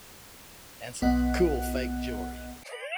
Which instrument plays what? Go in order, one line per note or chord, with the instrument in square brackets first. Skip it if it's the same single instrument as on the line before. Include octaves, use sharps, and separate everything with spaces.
[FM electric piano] B1 B3 D#5 F#5 F#6